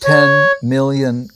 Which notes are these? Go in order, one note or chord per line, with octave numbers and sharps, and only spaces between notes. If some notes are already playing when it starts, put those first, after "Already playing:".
C#5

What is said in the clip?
10 million